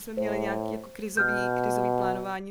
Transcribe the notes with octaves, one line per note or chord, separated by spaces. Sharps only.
A2 C5
B2 F6 G6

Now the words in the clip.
jsme měli nějaký jako krizový, krizový plánování